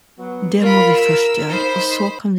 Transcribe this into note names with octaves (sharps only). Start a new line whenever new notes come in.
F#3 B3
F4 A#4 B5
E6
D#4 C5 B5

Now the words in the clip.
Det må vi først gjøre, og så kan